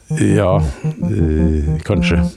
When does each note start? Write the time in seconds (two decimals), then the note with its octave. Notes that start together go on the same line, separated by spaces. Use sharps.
0.10 D#3
0.29 D#3
0.52 D3
0.56 D#3
0.84 D#3
1.02 F3
1.21 D#3
1.39 F3
1.67 D#3
1.94 F3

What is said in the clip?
Ja, eh, kanskje.